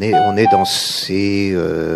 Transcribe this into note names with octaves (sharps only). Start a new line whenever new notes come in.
F#5
G5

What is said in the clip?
est, on est dans ces